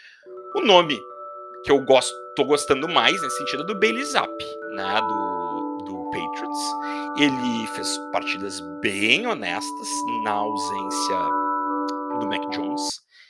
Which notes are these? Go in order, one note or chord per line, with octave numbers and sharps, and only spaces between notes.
F#4 B4 D5
E6
D6
F#4 B4 D5
F#4 B4 D5 E6
F#4 B4 D5
F#6
F#4 B4 D5 E6
F#4 B4 D5 E6
F#6
F#4 B4 D5 E6
E6
E6
D6
F#4 B4 D5
E4 A4 D5 E6
E4 A4 D5
E4 A4 D5 F#6
E6
B5
A5
E4 A4 D5
D4 B4 D5
D4 B4 D5 F#5
A5
D6
D4 B4 D5 F#5
A5
D6
E6
D4 B4 D5 F#6
E6
D6
A5
D4 F#4 B4 D5 A5
F#6
E6
D4 F#4 B4 D5 F#6
E6
D4 F#4 B4 D5 E6
F#6
E6
D4 F#4 B4 D5
D4 A4 D5
D4 A4 D5 B5
D4 A4 D5 B5
F#5
D4 A4 D5 A5
B5
D6
D4 F#4 B4 D5 E6
B5
D6
B5
D4 F#4 B4 D5 E6
F#6
E6
D4 F#4 B4 D5 D6
D4 F#4 B4 D5 A5
F#5
D4 B4 D5 A5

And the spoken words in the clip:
O nome que eu gosto tô gostando mais nesse sentido do Bailey Zapp, né, do, do Patriots. Ele fez partidas bem honestas na ausência do Mac Jones,